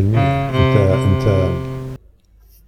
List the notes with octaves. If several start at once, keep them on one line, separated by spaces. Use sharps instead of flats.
C#3
C3
C3